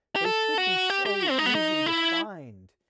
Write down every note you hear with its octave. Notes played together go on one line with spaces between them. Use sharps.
G4
A4
F#4
G4
G4
F#4
C4
D#4
B3
D#4
E4